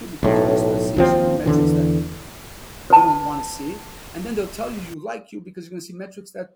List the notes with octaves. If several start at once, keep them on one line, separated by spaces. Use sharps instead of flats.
B1 A2
D#2 F3 C4
E2 D3 E3
B4 A5